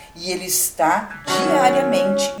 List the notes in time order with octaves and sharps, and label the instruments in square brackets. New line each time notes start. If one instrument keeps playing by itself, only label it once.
[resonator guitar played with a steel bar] D#3 F#3 [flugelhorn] C#4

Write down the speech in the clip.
e Ele está diariamente